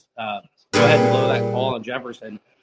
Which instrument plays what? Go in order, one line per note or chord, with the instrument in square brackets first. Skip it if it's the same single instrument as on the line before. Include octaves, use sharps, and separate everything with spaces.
[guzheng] A#2 G3 G#4 B4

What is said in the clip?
uh, go ahead and blow that call on Jefferson?